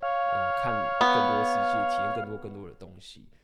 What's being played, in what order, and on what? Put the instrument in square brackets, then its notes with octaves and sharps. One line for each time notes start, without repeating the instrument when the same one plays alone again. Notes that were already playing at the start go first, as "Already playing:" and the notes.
[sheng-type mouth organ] C#5 [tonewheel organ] F5
[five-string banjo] B3